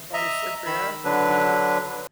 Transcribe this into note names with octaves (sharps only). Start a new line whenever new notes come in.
D#5 E5 A#5
D#3 B5 E6
D3 F#3 D4 B4